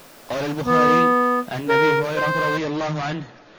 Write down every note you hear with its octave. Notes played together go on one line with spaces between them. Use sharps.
B3
A#4
C5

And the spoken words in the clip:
قال البخاري عن أبي هريرة رضي الله عنه